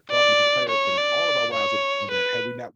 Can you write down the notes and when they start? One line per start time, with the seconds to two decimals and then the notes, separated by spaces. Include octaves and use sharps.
0.11 D5
0.69 C#5
0.98 D5
1.54 C#5
2.11 B4